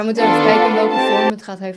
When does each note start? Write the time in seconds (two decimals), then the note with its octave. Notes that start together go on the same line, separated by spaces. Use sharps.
0.18 B3 D4 F4 A4
0.92 C4 D#4 G4 A5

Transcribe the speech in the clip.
We moeten even kijken in welke vorm het gaat geven.